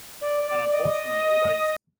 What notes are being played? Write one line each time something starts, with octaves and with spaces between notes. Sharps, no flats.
D5
D5
D#5